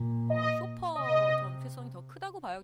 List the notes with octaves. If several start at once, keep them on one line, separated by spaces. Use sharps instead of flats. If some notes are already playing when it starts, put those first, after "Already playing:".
Already playing: A#2
D#5
C3 D#5